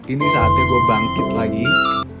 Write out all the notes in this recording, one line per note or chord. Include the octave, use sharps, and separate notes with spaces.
D3 A3 E4 B4 C6
G3 C4 E4 A4 C5
F6
E6
D6